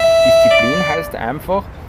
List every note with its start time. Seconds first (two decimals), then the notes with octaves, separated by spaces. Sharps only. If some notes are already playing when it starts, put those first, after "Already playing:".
Already playing: E5
0.51 D5